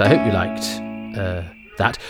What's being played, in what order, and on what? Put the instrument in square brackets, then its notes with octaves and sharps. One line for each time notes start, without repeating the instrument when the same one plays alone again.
[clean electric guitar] A2 E5 [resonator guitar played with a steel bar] C#4